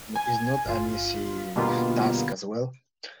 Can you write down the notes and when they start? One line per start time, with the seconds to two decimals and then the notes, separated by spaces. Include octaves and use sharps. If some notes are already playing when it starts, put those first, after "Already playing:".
0.16 G#5
0.66 G1 F4
1.56 B2 D3 G3 A#3 B3 F4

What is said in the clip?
It's not an easy task as well.